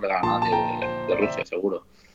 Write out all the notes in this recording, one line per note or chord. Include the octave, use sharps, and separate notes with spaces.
A#2 F3 A5 C6
A5
G5 A#5
C5
D5
E5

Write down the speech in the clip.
le gana a nadie de, de Rusia, seguro.